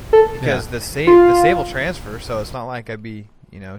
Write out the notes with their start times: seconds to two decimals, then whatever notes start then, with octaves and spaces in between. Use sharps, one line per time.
0.13 A4
1.07 F4